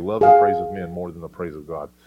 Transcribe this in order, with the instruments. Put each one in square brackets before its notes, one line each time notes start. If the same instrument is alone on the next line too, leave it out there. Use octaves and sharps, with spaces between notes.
[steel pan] G#4 F5